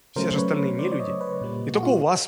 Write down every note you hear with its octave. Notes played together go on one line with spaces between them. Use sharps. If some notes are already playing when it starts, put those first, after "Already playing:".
C#3 F#3 A3 C#4 A#4 C5
B4 C#5
C5 D5
D5
C#5 D#5
B4 C#5
A#2 G3 A#3
F#4
F4